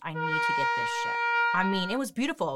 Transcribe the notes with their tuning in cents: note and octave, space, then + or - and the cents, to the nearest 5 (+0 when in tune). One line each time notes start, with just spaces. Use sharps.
A#4 +20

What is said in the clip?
I need to get this ship. I mean, it was beautiful.